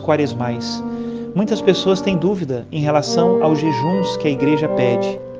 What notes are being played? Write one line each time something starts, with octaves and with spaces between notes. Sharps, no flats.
A#3
A#3 C#4 D4
A#3
A#5
A#4
G3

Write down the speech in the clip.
quaresmais. Muitas pessoas têm dúvida em relação aos jejuns que a igreja pede.